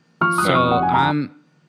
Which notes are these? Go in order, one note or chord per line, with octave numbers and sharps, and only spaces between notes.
F3 C#6 F6
D#6 F#6
F1 C#6 F6
F#5
G#5
A#5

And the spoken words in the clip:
So I'm